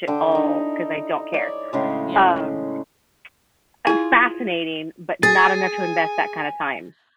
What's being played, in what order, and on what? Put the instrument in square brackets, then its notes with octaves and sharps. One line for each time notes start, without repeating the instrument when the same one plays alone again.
[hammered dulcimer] D3 G5
D#4 E4
C#5 D5
A2 C#3 G#3
[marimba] E4 [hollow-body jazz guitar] F4 G#4
[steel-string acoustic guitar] G#4 [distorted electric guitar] G#5 [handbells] A6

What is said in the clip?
it all because I don't care. Yeah. Um, uh, fascinating, but not enough to invest that kind of time.